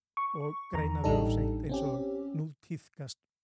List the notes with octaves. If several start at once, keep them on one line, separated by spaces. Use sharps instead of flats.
C#6
E2 A#5
A1 G3 D4 D#4 A4
C4 C#4 G4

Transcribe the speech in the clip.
og greina þau of seint eins og nú týðkast